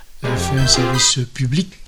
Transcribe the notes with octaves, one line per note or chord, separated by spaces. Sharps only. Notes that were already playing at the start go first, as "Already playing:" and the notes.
C3 G3 G#3
F2 G4
D#2 E5 G6
C4 F4 G4 G#4
B5 D#6 G6 B6 C7